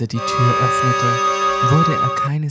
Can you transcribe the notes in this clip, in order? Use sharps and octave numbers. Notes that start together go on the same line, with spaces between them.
G3 C#5 D#6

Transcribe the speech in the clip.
er die Tür öffnete, wurde er keine